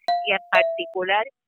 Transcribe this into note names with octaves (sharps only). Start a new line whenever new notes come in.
F5
E5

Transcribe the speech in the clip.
y en particular